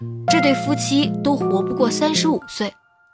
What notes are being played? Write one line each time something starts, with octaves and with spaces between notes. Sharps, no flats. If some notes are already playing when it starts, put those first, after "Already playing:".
Already playing: A#2
F3 G#3 F5
A#2
F3 G#3
F3 F#4
G#3 D#4
F3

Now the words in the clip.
这对夫妻都活不过三十五岁，